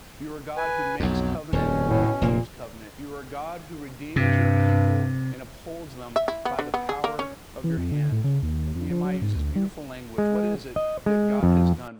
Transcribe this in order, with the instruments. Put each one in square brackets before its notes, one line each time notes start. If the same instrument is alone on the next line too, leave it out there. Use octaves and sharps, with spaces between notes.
[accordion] B4 G#5
[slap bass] B1 F2 [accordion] F#3
[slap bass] D#1 F2 [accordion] B2 C#4
[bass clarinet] A2
[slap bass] F1 A#3 [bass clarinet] A#2
[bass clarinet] G2 [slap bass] C3
[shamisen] E5
E4
B3
D3
B3
G#4
A#3
C#4
[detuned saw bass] E3
F2
D3
A2
C#3
D#2
F2
F3
F#3
G#2
D2
G3
[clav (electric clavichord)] G#3
D#5
G#3
F2